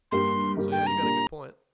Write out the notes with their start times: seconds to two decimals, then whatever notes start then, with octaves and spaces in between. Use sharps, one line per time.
0.11 G2 G3 A#3 G4 C6
0.57 G2 G3 A#3 G4
0.72 G5
0.87 A#5
1.02 A#2 A#3 D4 G4